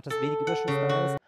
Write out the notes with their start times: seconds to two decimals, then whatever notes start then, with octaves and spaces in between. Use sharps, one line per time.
0.10 A4
0.47 F#5
0.68 C#3
0.89 F#4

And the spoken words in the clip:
dass wenig Überschuss da ist.